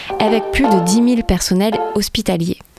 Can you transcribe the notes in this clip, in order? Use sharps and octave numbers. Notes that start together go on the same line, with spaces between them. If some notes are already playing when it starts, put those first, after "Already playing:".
G4
A4
D#4 G4
F4 A4
F4 A4